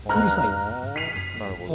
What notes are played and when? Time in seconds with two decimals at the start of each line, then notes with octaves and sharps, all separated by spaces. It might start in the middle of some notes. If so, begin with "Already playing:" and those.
0.09 A#5 F6 F#6
0.96 B6 C7 D#7 F7